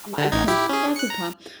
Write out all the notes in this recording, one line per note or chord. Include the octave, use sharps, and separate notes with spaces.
D3
A1 D#4 G#6
E4 G4
C#4 G#4
F#6 C#7
A#5